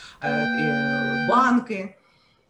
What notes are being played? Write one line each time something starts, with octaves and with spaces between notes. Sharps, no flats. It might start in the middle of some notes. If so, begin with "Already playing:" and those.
A#3 B4 G5